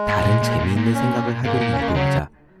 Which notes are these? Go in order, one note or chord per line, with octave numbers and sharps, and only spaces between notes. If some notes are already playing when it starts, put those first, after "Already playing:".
Already playing: G#3
G#2
A#2
A#2
A#2
A#2
C#4
G#2 A#3
A#2
C#4
C#3 A#3
G#3
C#3 F#3